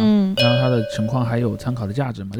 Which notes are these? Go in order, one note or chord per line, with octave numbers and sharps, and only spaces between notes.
C#5 D5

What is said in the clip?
嗯，然后它的情况还有参考的价值吗？